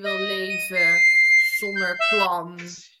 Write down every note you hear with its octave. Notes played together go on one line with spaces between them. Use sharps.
D#5
D#7
C7
G6
E5